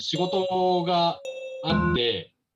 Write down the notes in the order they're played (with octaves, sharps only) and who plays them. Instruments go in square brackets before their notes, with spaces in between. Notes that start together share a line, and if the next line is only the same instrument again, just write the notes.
[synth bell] C#5
C5
[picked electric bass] E2 F3 [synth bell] G#3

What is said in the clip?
仕事があって、